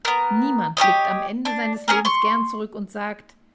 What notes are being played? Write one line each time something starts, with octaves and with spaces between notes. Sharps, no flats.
B3 A#4
G4 A#4 C#5 D#5
D4
C#4 G#4 A#4
C6 C#6